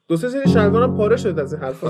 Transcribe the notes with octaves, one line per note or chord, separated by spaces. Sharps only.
F#2 C#3 F#3